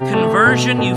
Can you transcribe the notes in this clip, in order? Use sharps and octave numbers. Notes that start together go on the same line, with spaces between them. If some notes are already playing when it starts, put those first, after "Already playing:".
Already playing: C3 G4
A3
B2
B2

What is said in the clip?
conversion, you